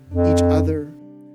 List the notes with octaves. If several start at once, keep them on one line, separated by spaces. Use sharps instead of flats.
F2